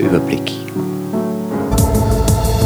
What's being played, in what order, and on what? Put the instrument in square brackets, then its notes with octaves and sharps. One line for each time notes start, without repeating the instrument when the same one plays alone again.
[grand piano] A2 F#3 C#4 [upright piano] C#3 E3
[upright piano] D3 F#3
F#3 A3
[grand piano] G#1 F#2 C#3 G#3 C#4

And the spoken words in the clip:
Überblick.